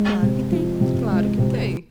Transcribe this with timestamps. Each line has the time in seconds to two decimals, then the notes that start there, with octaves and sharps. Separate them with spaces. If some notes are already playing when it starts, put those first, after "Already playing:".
Already playing: G#3
0.22 C3
0.52 F3
0.81 C3
1.10 G#3
1.39 C3